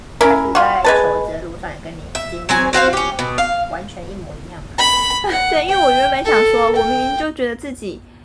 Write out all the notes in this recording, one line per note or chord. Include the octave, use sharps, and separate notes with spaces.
C#4 E4 A#4
F4 F#4
G#3 B4 A5
E5
F#3 C4 G#5
C4 F#4 C5 F5
C#4 G4
B2
F5
B5
F#5
G5
A4
G5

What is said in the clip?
开始在求职的路上，也跟你经历的是完全一模一样啊。对，因为我原本想说，我明明就觉得自己